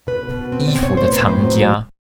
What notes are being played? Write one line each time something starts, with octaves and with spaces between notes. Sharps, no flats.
B2 B4
B2
C4
D5
C4
C#5
A2 C5
B4
A2
C5
F#3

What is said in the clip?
衣服的藏家